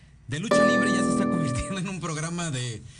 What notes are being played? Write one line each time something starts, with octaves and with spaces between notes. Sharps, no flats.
E1 D5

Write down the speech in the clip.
de lucha libre. Ya se está convirtiendo en un programa de,